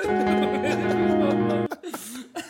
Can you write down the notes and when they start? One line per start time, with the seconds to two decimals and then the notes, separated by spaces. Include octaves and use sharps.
0.04 G#4
0.08 G#3 F#4
0.27 G#3
0.45 G#3
0.65 A#2
0.83 G#3 F#4
0.96 F4
1.02 G#3
1.09 D#4
1.21 A#2 F4
1.40 A#2